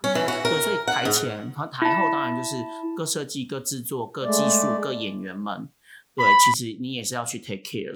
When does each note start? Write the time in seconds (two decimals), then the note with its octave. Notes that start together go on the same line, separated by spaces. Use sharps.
0.04 C#4
0.15 E3
0.28 F#4
0.45 A#4
0.87 F#5
1.05 G#2
1.82 E4 A5
4.23 G#3 A3 D5
6.18 B5